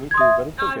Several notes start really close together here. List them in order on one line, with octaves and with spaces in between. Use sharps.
G#6 C6 D#6 E5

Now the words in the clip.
Me too, but it's okay.